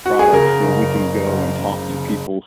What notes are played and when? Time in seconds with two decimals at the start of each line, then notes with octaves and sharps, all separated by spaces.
0.06 F#4
0.19 G#4
0.32 C#3 A#4
0.64 F#1
0.95 F#1
1.26 F#1
1.58 C#3
1.89 C#3